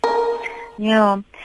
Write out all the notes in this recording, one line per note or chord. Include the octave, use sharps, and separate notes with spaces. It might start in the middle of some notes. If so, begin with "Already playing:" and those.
A#4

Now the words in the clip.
Ja.